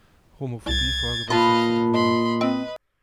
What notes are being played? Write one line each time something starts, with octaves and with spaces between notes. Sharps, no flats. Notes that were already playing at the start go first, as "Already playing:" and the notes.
C2 G#6 A6
A#2 F4 B4 D#5 F5 A5 B5
D#5 B5 C6
C4 B4 D#5